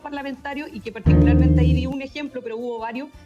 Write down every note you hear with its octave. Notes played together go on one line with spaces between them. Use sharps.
D#2 D#3 F3 D4